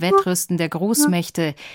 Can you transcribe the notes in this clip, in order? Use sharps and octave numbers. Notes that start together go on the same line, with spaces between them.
G4
D4